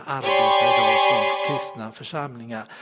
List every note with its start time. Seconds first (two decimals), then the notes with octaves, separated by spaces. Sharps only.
0.23 G4 C#5 D5 G#5 B5 C6